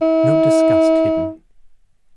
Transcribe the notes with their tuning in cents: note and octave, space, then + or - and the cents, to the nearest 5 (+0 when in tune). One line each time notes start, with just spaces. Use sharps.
E4 -40